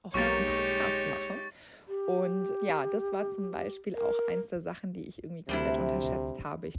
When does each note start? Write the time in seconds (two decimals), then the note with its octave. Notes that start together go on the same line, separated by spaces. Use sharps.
0.14 B1 G#3 A#3 D#4 G4 C#5 C#6 A6
1.88 G4
3.95 A#4
5.49 D2 C3 G3 D4 E4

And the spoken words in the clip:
auch einen Podcast mache. Und ja, das war zum Beispiel auch eins der Sachen, die ich irgendwie komplett unterschätzt habe. Ich